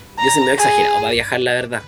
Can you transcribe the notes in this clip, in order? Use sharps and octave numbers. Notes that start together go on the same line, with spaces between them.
A#5
G#4